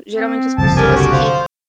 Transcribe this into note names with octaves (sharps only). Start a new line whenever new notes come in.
C4
F#1 C2 F3 A5
D3 G4 A#4 G#5
F#4 G4
C5 F5